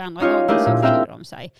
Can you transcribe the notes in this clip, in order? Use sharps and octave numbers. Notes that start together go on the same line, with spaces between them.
C#4 D#4 F4 G4 C#5
A3 A#3 D4 E4 G4 G#4
A#2
C4 A#4 E5 G5